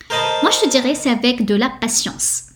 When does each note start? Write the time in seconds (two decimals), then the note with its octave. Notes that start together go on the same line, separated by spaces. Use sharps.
0.10 A#4 C5 D#5 A5 B5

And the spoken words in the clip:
Moi, je te dirais, c'est avec de la patience.